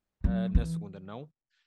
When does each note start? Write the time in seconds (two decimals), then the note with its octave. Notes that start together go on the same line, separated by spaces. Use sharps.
0.24 F#3
0.55 E3